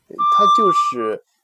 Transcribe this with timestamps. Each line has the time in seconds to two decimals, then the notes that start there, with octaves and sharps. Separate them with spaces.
0.19 D6